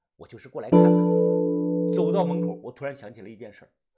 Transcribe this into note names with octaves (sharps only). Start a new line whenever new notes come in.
F3 D4 A4 B4